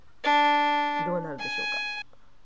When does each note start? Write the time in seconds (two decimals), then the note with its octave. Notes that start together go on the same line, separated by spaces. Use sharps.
0.24 D4
1.39 G#5